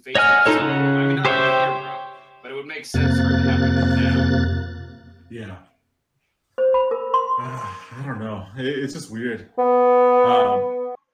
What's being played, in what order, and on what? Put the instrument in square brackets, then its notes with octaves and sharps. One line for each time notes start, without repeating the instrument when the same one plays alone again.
[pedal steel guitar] C#5 D#5 F#5 G#5 F6
D#4 F4 A4 C#5
C#3 F#5
G4 C5 C#5 E5 G5
[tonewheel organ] F2 C3 A#3 F#6 A6
[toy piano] C5
B5
A#4
C6
[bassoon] B3